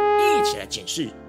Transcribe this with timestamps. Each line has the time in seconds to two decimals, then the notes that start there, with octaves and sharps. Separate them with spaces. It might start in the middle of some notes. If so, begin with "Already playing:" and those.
Already playing: G#4